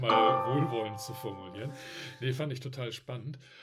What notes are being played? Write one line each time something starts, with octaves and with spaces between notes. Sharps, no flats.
C5 G5 A5 D6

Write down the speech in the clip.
mal wohlwollend zu formulieren. Nee, fand ich total spannend.